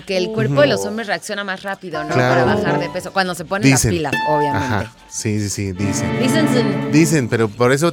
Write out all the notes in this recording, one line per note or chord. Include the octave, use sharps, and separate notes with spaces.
A3
G2
F4
E3 F4
C4 E4 F4 B4
F#2 F#3 G#3 A3
D3 F3 G3 B3 A4
B5
A5
A#2 C#3 A3 D4 A4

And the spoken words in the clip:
que el cuerpo de los hombres reacciona más rápido, ¿no? Claro. Para bajar de peso. Cuando se ponen Dicen. las pilas, obviamente. Ajá, sí, sí, sí, dicen. Dicen. Dicen, pero por eso